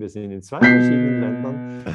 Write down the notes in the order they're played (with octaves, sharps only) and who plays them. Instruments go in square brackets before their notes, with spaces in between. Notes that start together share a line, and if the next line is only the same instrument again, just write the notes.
[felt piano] B2 G6 B6 C7